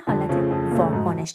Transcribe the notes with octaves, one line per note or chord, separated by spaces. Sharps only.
F2 D3
C#3 F3 A3
F2
A#2 C#3 F3 A3
G#2 F#3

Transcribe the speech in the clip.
حالت واکنش